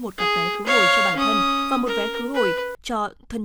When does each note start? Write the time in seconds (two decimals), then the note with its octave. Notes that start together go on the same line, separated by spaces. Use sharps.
0.18 G#4
0.66 C#5 F5
1.16 C#4 D#6
1.86 A#4
2.34 B4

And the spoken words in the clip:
một cặp vé khứ hồi cho bản thân và một vé khứ hồi cho thân